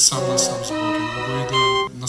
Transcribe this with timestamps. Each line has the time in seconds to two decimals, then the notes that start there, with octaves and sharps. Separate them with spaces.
0.13 E2 D#3 F#3 C4 F#4 C#5
0.70 D#4 D#5 B5 E6
1.16 D#4 F#4 B4
1.53 G4 C6